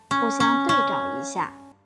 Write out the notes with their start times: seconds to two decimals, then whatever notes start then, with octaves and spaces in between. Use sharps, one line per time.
0.11 C#4
0.40 C#4
0.69 C#4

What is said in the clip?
互相对照一下，